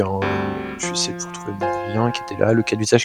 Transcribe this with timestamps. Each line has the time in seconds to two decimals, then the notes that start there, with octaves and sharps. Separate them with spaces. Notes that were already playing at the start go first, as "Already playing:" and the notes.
0.22 D2 G3 C4
0.83 F3
1.61 F4 C5 G#5